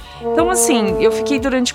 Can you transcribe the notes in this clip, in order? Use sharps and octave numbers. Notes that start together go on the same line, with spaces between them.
A#3
A#3
A3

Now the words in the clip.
Então, assim, eu fiquei durante